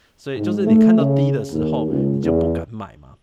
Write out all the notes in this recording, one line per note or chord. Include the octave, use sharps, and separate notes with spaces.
G#2
A3
C#3
D#2
C#2
E2